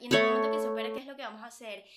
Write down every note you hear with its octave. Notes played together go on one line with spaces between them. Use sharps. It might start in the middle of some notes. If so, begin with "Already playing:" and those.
A3 C#5 A5 B5